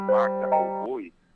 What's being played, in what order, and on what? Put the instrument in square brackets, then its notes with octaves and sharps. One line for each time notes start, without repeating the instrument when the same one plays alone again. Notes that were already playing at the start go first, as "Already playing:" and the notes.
Already playing: [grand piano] G3
[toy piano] C5
D#5 G5 A#5